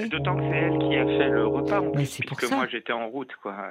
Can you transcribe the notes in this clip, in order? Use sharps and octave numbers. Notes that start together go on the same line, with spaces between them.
D#2 C#3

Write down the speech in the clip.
Bah, D'autant que c'est elle qui a fait le repas en Mais plus, pour puisque ça. moi j'étais en route, quoi.